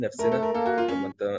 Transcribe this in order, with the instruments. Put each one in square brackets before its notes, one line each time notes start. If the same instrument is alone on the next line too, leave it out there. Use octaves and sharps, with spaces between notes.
[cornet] A3 [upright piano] A#4
[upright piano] A4
A#4
[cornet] A#3 [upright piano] A4
[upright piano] F#4
F4
C#4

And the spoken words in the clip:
نفسنا طب ما أنت